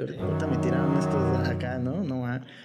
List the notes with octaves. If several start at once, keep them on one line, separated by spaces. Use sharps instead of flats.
F#2 D#3 F#3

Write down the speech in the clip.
Ahorita me tiraron estos acá, ¿no? No, ah.